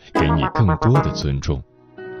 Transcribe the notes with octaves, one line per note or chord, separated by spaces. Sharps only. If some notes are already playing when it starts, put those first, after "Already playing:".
C#3 G#3 B3 C#4 E4
A#3
F#3
D#3
D#3
D#3
F#2 D#3 E3 G#3